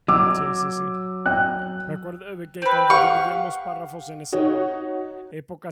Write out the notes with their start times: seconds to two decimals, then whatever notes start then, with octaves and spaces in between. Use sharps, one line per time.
0.08 F#3 D6 E6
1.26 G5 F#6
2.62 C4 B4
2.90 G4 F5 F#5 C#6
4.32 D#4 F#4 C#5